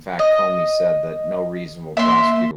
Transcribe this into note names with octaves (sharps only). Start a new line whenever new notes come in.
D#5
A#3 E5 C6